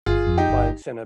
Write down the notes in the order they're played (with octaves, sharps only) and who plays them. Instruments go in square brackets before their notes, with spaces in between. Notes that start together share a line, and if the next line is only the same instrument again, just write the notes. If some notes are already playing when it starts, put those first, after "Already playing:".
[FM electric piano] G1 [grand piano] F4 G#4
[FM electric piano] F2
[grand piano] D#4 G4
[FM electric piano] G1